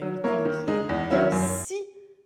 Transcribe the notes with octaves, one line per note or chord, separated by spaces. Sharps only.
F#3
A#3 E4 A#4 C#5
D#3
G#3 D#4 G#4
E2
D#3 F#3 C#4 E4
F#2